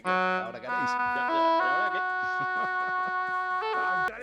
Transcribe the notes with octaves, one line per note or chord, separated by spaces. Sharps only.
F#3
B3
B3
E4
F#4
F#4
A4
F#4